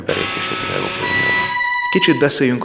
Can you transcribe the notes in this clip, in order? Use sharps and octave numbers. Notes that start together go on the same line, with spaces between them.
C2 F#3
B5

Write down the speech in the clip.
belépését az Európai Unióba. Kicsit beszéljünk